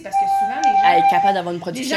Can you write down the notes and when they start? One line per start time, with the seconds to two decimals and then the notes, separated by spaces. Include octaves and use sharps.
0.13 G5